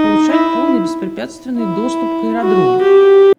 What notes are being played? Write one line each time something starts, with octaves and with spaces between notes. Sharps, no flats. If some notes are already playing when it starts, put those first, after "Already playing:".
Already playing: D#4
E4
E4
F#4
G4